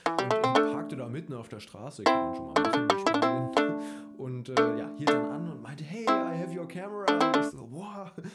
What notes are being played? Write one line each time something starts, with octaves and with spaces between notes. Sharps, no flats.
E3
G3
A3
C4
A3 D4
C4 E4
A3 D4
E4
A3 D4
G3
E4
D4
C4 E4
A3 D4
A3 D4
A3 D4
C4 E4
A3 D4
C4 E4
A3 D4